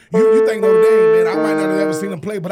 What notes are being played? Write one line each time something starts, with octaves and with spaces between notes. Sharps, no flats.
A3
A3
D#3